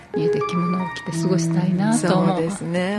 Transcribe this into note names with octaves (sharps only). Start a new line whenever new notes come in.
G#4
D6
A#5
E3
D#3